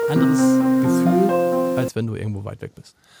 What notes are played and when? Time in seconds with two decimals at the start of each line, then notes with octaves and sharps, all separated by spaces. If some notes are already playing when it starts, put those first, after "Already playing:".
Already playing: A#4
0.16 C3
0.38 C4
0.61 C4
0.84 F3
1.06 F4
1.29 C5
1.52 C4